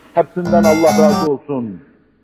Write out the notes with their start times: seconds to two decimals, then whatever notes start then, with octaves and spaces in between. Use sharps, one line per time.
0.46 C#2
0.63 A4 F5
0.87 G#3 A4 F#5
1.09 F#3 G4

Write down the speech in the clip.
Hepsinden Allah razı olsun.